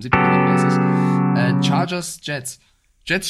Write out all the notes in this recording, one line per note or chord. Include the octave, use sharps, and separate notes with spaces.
C#3 F#3 B3 G4 A4